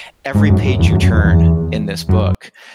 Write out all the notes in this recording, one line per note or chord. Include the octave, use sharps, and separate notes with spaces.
G#2
F#2
F#2
E2
F#2
F#2
E2
E2
F#2